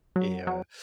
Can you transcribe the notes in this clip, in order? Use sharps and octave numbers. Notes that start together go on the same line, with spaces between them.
F#3
F#3